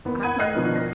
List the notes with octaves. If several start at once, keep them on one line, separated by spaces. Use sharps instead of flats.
D#2 B3
F#5 B5 D#6 G#6 D#7
D#5 G5 F6 F#6 C7
B2 D#3 F3 B3 D4 A#4
A#6